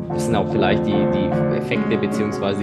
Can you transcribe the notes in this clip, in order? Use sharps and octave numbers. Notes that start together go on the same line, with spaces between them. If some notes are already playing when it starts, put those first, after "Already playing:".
Already playing: F2
D3 F3 A3 C4
F2
D3 F3 A3 C4
F2
D3 F3 A3 C4
F2
D3 F3 A3 C4
B2
G#3 C#4
B2
G#3 C#4
B2